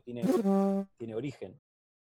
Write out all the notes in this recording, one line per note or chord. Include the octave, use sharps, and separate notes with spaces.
F#3
C4
F#4
A#3
G3